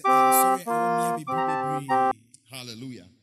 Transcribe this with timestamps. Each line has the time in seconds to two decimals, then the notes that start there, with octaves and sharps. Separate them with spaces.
0.05 C4 G4 D6
0.67 A#3 F4
1.27 C4 G4 D6
1.37 A#5
1.48 A5
1.89 C4 G4 A#5